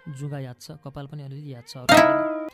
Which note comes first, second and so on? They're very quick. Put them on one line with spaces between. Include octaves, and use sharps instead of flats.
F5 D#4 E5 E4